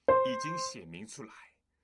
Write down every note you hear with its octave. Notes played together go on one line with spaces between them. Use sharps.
C5